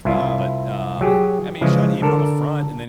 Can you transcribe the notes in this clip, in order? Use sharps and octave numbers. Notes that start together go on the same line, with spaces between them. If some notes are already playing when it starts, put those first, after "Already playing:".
C2 E4 F4
F#3 G4 G#4
C#3 E3 F3 G#3
D3 A4 A#4